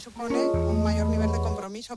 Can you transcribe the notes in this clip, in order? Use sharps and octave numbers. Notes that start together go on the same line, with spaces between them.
A#3 A4 A#4
G#3 C#4 F4 C#5 A5 C#6
E2
A3 D#5 G#5
G3 G#3
B4 C#5 F#5